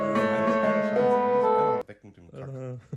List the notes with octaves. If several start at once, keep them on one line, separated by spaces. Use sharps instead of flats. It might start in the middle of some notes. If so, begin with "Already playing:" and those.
Already playing: G#3 E4 C#5
A3
A3
G#3
B3
B4
A4